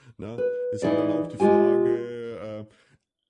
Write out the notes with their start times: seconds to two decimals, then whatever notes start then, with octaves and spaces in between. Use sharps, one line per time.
0.38 B4
0.82 E3 D#4 E4 G#4 D5
1.40 G#3 F4 G4 G#5